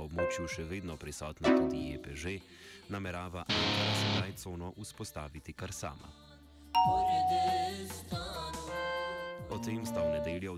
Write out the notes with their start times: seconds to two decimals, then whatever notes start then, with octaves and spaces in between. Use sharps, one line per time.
0.18 C5
1.44 C4 D#4 E4 F#4 D5 E5
3.49 C#2 G#2
6.75 F#5 A#5
8.35 B4
8.67 F3 C5 G6
9.52 A#2 A#5
9.86 D4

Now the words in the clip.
območju še vedno prisotna tudi JPŽ, namerava Ankara sedaj cono vzpostaviti kar sama. O tem sta v nedeljo